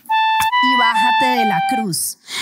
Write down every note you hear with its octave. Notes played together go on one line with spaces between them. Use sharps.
A5
B5
A5
G5